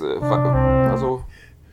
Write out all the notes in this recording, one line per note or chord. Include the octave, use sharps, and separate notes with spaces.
C3 D4
C3
C2 C4
C3
A3